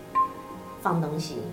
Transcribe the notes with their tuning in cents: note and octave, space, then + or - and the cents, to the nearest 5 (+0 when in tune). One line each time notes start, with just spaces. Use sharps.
C6 +10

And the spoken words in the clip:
放东西？